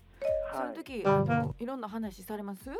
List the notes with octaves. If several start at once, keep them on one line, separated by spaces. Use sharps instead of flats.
C#5 D#5
G2 B2 D3 G3
A#3